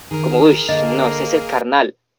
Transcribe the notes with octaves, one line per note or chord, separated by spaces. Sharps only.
D#3 G#4 A#4
D3 A#3 D#5